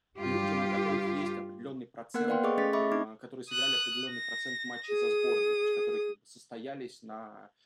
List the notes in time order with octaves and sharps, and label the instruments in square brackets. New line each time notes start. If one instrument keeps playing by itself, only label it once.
[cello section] G2 F4 G4
[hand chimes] A#3 B3 A#4 F#5 F#6
B4 D5 F5 G5 C6
G#4 A4 D#5 C#6 D6
A3 C#4 G#4 D#5 A6 B6
D#5 E5 B5 C#6 D6
C4 D#4 D6
[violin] D#6 F#6
A#6
[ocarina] G#4 [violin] D#6